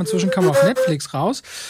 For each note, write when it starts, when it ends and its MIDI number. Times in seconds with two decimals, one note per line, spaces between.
0.05 0.26 69
0.26 0.35 72
0.40 0.48 66
0.53 0.67 73
0.76 0.87 72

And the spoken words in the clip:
Inzwischen kam er auf Netflix raus.